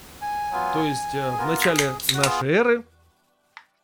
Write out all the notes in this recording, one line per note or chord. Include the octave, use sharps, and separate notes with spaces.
G#5
F#3 B3 F4
G#4
B3 F4 A#4
G#4
F#4
B3 F4 G#4